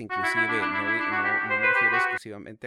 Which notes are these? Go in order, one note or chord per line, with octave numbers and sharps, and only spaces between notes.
F#4
E4
E4
D4
D4
E4
E4
D4
F#4
G4
C5
B4
G4
F#4